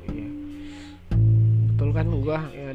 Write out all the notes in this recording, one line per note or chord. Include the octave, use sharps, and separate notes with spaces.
D4
A1